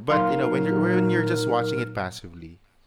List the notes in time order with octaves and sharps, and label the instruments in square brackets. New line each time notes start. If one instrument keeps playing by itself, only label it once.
[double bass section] A#2 F#3 [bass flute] D#4 [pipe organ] A#4 [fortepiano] F5 C6